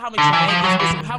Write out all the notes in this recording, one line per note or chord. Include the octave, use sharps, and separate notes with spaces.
D3
E3
F3
F#3
E3